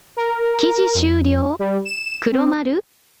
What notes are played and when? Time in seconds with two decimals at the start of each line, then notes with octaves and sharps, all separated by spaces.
0.17 A#4
0.94 F2
1.59 G3
1.85 E7
2.32 C4